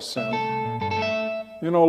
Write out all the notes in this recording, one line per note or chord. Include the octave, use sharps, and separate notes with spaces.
C2 E5
A3 A4
C2
A#2
G2 A4
A4
A3
E5